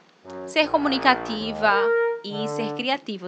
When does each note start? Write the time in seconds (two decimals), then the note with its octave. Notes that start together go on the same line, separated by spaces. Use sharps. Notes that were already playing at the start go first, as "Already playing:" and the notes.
0.24 F#2
0.61 A#1
1.37 D#2
1.71 A#4
2.31 D3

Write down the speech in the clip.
ser comunicativa e ser criativa.